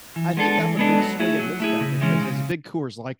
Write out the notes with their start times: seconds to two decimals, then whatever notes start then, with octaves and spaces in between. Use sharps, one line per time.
0.16 E3
0.37 G#3 B3 D4 A4
0.58 E3
0.77 G#3 B3 D4 A4
0.98 F#3
1.19 A3 E4 G#4
1.39 F#3
1.60 A3 E4 G#4
1.80 C#3
2.01 E3 G#3 C#4
2.21 C#3